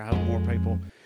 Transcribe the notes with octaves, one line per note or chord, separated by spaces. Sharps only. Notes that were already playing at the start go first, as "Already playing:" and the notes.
F2 G#3